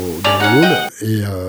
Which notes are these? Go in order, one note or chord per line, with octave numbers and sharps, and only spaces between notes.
A3 C#4 D5 F7
C#4 D#4 F#5
D#5 G5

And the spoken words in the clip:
dans le hall et